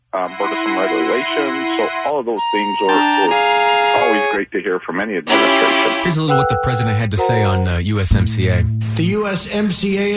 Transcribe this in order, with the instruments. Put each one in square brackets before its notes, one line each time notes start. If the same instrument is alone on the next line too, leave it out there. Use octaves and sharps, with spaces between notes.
[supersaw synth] E4 F#5 C6 A#6 C7 D#7
[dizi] A#5
[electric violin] D4 [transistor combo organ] G5 A5
[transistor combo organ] G#4 [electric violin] F5 C7
[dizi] C#5
[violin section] C#4 E4 F4 G4
[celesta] A4 B4 F#5 G5 E6 F#6
F#4 A#4 C5 F#5 A#5
[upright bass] A2